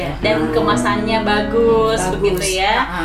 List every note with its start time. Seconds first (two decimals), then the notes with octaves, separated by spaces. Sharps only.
0.23 A#2 D#3
0.47 D#3
0.59 E4
0.71 B2
0.96 G#3
1.32 C#4
1.68 D#3